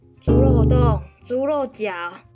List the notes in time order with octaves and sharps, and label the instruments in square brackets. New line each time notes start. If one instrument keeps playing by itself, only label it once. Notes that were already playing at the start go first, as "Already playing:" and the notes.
[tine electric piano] D2 B2 D3 G#4